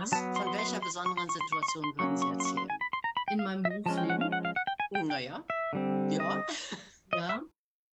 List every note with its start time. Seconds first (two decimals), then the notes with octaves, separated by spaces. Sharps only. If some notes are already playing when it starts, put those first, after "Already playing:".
0.12 F#3 A5
0.15 B3
0.36 C6
0.47 C6
0.59 C6
0.82 C6
1.06 C#6
1.17 C6
1.29 C#6
1.41 C6
1.52 C#6
1.63 C#6
1.68 C6
1.84 C6
1.99 F#3 A#3 C#4 C#6
2.22 C#6
2.40 C6
2.45 C#6
2.57 C6
2.70 G#5
2.81 B5
2.93 C6
3.04 A#5
3.17 B5
3.28 G5
3.39 F5
3.65 E5
3.70 D#5
3.86 F3 G#3 C#4 A5
3.98 G5
4.10 F#5
4.21 F5
4.32 F#5
4.45 F5
4.56 F#5
4.67 G5
4.80 G#5
4.95 G5
5.10 G5
5.50 E5
5.73 D3 G3 C4
6.20 D#5
7.13 D#5
7.29 E5